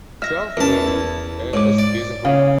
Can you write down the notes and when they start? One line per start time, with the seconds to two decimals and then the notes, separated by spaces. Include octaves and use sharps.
0.22 E5 F6 A#6
0.57 E2 C#4 A#4 A5
0.87 E4
1.53 G#2 C#5 D6
1.78 D5
2.25 C#3 C#5 F5